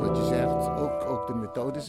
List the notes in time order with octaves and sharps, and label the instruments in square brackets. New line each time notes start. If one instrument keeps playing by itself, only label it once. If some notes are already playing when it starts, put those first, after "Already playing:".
Already playing: [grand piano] D2 C3 E3 [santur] E4 D5
[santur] E5
F#5
E5
D5
C5
B4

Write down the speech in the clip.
wat je zegt, ook, ook de methodes